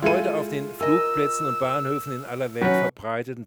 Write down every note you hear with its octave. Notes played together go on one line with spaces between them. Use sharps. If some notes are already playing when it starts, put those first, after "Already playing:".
G#3 E4 F4 G#4 A4 D#7
A#4 D#5 G#5 E6
D#3 F#3 C#4 F#4 B4